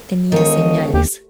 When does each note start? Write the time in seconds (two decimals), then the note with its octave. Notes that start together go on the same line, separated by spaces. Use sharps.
0.32 E1 D#3 C#5 D#5
0.94 D#2 G4